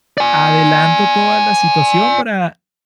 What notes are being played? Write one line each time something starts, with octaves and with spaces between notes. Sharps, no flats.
D5 G#5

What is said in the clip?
adelanto toda la situación para